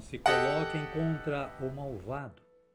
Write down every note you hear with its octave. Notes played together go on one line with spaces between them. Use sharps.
G4 A4 D#5 F#5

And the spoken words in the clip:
se coloquem contra o malvado.